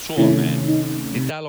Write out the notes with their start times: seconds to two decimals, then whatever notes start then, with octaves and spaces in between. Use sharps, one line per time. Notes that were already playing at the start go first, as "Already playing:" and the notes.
0.17 C3 D#3 A3 C#4 E4
0.67 D#4
1.16 C3